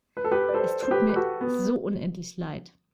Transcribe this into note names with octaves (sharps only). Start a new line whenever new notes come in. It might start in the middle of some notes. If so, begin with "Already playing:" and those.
B4
A4
G4 B4
D5
A4 C5
C5
G4 B4
B4
F#4 A4
B3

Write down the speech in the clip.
Es tut mir so unendlich leid.